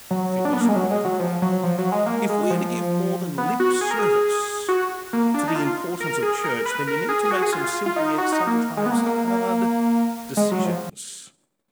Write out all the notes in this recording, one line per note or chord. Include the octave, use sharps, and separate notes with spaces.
F#3
D4
B3
A#3
G#3
F#3
G#3
F#3
F3
F#3
F3
F#3
G#3
A#3
G#3
F3
B3
F#4
G#4
A#4
G#4
F#4
A#3
D4
D#4
F4
A#4
G#4
A#4
B4
A#4
G#4
G#4
F#4
G#4
F4
F4
F4
D#4
F#4
D#4
A#3
G#3
B3
A#3
A#3
A#3
G#3
F#3
F3